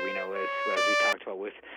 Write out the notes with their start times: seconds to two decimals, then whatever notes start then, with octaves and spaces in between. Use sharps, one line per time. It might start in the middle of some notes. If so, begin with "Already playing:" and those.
Already playing: C5
0.35 C#5
0.77 D5